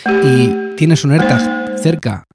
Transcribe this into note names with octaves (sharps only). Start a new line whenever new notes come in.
A3 G4
G#3 A#3 D#4 C5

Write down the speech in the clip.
y tienes un AirTag cerca